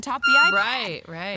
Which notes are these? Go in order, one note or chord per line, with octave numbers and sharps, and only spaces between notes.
F6